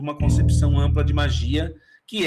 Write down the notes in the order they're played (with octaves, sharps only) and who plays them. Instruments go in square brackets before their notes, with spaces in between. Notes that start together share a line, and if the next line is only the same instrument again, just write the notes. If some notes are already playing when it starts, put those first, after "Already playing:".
[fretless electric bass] D#1 A#1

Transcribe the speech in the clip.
uma concepção ampla de magia, que